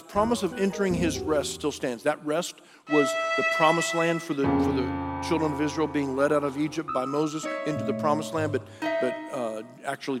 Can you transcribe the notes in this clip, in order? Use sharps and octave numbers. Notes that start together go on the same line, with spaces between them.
G1 D#2 G#3 E4 D#6 F#6
C#5
B3 G5 F#6
G#4 A#4 D#5 G#5 A#5
C#2 G2 A#2 E3 A#3 C4
E2 F#4 G4
E5
F2 A#2 C#3
D#6 E6
D#4 C#5 E5
A#2 A3
G#2
D#4 D#5 E5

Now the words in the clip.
promise of entering his rest still stands. That rest was the promised land for the, for the children of Israel being led out of Egypt by Moses into the promised land, but, but uh, actually